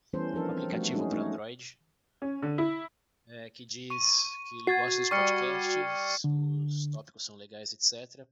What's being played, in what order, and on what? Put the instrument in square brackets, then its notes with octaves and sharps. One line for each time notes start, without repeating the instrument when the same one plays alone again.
[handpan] E3 G3 B3 C#4 A4 C5
F3 D4 A4 A#4
C4
F3 G3 A3 F#4
G3 G#3 C#4 D#4 F#4 G#4
A3 D#4 C#5
[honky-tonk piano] C#4
D3
E4
[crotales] C#6 D#7
[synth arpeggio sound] F#4 [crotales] G#6 A6 C7
[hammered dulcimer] G3 [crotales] C#6 F6 C#7
[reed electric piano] D3